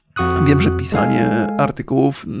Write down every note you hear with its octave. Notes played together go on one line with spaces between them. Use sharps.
F2 F#4 C#6 D#6 F#6
G#3 A4 F5 G#5